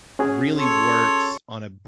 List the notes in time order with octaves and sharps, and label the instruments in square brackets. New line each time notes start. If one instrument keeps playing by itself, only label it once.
[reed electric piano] C#4 F#4 G#4
[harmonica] A4 C#5 C6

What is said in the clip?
really works on a,